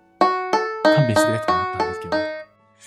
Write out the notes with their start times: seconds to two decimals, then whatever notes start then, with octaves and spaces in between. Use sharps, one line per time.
0.21 F#4
0.53 A4
0.85 D#4
1.16 D#4
1.48 F#4
1.80 A4
2.12 D#4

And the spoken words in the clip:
勘弁してくれとか思ったんですけどね。